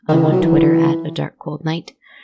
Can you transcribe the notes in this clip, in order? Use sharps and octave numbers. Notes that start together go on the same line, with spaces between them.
D#3
E3
D#3
F#3
E3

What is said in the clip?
I'm on Twitter at a dark cold night